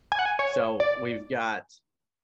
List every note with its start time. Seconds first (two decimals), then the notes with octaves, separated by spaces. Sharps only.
0.12 G#5
0.19 F#5
0.25 G#5
0.39 C#5
0.80 D5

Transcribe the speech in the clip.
so we've got